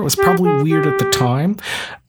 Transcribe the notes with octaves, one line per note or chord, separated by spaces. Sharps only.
G4
G#4
G4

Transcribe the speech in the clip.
It was probably weird at the time.